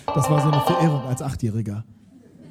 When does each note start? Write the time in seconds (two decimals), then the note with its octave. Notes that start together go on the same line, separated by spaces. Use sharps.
0.08 D4
0.24 C4
0.38 D4
0.53 D4
0.67 C4